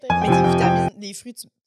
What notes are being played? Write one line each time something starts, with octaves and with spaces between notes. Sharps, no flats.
F2 G#5
G5
C3 F3 G#5
F2 G5
C3 F3 G5